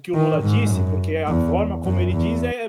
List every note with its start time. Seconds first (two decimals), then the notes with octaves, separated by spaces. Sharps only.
0.14 D#3
0.42 G#2
0.71 F#2
1.29 E2
1.84 F#2
2.14 E2